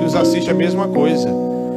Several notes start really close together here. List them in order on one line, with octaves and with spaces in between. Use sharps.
C#4 C5 E4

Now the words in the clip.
nos assiste a mesma coisa.